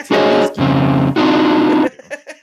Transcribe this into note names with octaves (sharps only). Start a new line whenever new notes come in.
D4 F#4 G#4 C5 C#5 D#5
F2 C#3 C4
C4 D4 D#4 F4 F#4